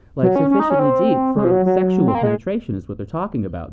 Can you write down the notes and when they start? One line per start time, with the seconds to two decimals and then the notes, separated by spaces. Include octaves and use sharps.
0.22 F#3
0.36 C#4
0.51 C#4
0.60 D#4
0.70 C#4
0.79 C4
1.36 G#3
1.45 F3
1.51 F#3
1.66 F#3
2.08 C4
2.15 A#3
2.23 G#3